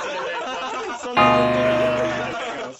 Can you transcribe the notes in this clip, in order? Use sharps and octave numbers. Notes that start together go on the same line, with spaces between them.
D2 B2 F4 D#5 G#5 C6 D#6